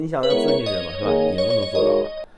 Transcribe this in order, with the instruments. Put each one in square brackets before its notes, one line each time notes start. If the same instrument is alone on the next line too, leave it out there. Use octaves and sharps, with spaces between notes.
[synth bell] B4
[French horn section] G#3 B3 E4 A#4 [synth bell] C#5
[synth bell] C#5
D#5
[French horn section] D#3 A#3 D#4 G#4 C#5
[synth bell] C#5
C#5
C#5
[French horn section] G#3 D#4 F#4 A#4 C#5 [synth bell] D#5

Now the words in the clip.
你想要咨询什么？是吧？你能不能做到啊？